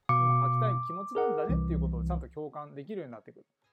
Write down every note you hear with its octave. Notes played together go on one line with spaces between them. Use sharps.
B2 F5 D6 C#7
G#4 A#4 F#5
C2 E3